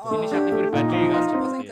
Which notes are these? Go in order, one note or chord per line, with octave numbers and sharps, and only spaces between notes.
A3
D4 G4
A3
A#2 D#4
F3
F4
C4